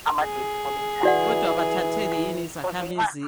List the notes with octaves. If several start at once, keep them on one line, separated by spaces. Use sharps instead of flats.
G#4
E3 F#4 D5 F#5